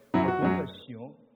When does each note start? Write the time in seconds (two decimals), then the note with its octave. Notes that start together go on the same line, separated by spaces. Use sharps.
0.14 F#2 F#3 E4
0.28 F#4
0.42 F#2 F#3